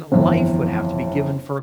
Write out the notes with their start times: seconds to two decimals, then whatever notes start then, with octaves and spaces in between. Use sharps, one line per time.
0.12 G1 F2 E3